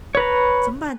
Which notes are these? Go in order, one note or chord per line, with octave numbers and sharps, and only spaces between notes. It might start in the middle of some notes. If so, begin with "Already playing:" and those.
B4 C#5 A#5